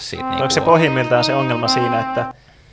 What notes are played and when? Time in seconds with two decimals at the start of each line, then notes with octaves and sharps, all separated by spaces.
0.17 C4
0.66 D#4
1.16 D#4
1.65 C4